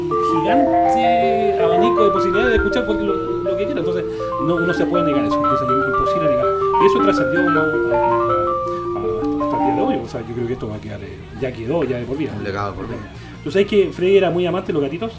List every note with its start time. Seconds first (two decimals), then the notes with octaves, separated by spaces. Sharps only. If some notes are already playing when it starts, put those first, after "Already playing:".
Already playing: F4
0.11 A4 D6
0.23 D6
0.29 E4
0.36 A5
0.48 C5 F5
0.60 E5
0.67 E4
0.73 F5
0.85 C5 G5
1.03 C5 F5
1.22 G4
1.42 G4
1.59 A4 E5
1.72 F5
1.78 F4
1.84 C6
1.97 D5 D6
2.16 F4 E6
2.34 G4 F6
2.46 G6
2.53 E4
2.59 F6
2.71 D5
2.89 E4
3.08 A#4 E6
3.27 F4
3.46 D5
3.65 F4
3.83 A4
4.02 E4
4.20 C5 D6
4.32 C6
4.38 E4 D6
4.57 A4 F6
4.69 G6
4.76 D4
4.94 D5 E6
5.13 D4 D6
5.31 D5 C6
5.44 E6
5.50 D5 D6
5.69 G4 E6
5.82 F6
5.87 G4
5.93 D6
6.06 D5
6.25 D5
6.43 G4 E6
6.61 G4 D6
6.74 A#5
6.80 G4 C6
6.99 D4 E6
7.17 C5 F6
7.36 D4 G6
7.47 E6
7.55 A#4 F6
7.73 F4
7.91 D5 A5
8.03 A#5
8.10 F4 C6
8.20 D6
8.29 C5 E6
8.47 C5 D6
8.66 F4
8.85 F4
9.03 A4
9.22 D4
9.40 D5 C6
9.53 A#5
9.59 D4 G5
9.65 A5
9.78 C5 G5